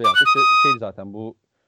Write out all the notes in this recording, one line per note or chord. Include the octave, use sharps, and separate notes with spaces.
D6
F#6
D#6
D#6